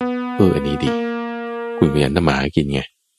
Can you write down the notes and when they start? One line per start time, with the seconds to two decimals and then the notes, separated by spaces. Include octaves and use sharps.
0.01 B3
0.87 A#3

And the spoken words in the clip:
เออ อันนี้ดีคุณขยันทำมาหากินไง